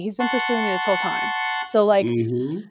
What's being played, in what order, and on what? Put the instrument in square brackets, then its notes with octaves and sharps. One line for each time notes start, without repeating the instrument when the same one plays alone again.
[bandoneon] F#5 A5 C6 C#6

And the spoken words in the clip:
He's been pursuing me this whole time. So like mm-hmm.